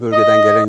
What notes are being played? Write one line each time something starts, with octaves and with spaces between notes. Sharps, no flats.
D#5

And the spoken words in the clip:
bölgeden gelen